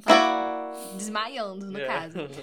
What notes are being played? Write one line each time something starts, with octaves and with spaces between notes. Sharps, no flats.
A#3 E4 F#4 D5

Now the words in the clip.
tá desmaiando, no É. caso.